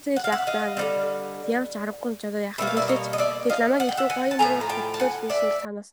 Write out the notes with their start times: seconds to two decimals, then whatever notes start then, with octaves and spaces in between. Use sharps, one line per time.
0.16 F#5
0.24 F5
0.32 E5 F#5
0.47 D#5 F5
0.77 D3 G3 C4
2.58 B2 G3 A#3 E5
2.67 F5
2.77 D5 E5
2.88 C#5 D#5
3.13 D#5
3.18 D5 E5
3.49 D#5 F5
3.80 F#5
3.89 G5
3.97 E5 F#5
4.10 F#5 G#5
4.31 A5
4.39 A2 F3 A3 G#5 A#5
4.61 A#5
4.69 G5 A5
4.94 A5
5.00 F#5 G#5
5.30 D5 E5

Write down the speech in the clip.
тэгэл яах вэ ингээд ямар ч аргагүй юм ч одоо яах юм. Тэлэж тэгэл намайг илүү гоё юм руу хөтлөөл нийшээл цаанаас